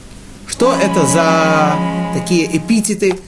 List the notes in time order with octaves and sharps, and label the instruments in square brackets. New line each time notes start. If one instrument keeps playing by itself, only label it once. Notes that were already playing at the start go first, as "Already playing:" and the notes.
[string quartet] F3 G#3 [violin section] C#4 B5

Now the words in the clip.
Что это за такие эпитеты,